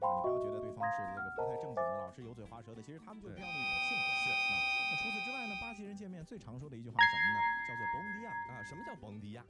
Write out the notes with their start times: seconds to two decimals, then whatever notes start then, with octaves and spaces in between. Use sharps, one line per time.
0.02 C5 F5 G5 A5 B5 C6
0.24 F#4 D#5 E5 C#6
0.80 F5 A#5 C6 D#6 G#6 A#6
1.17 F#5 F6
1.38 A#4 C5 D#5 F#5 A5 A#5
1.77 C5 E5 G#5 D6 A6
3.43 G5 D#6
6.99 A#5 G#6 C7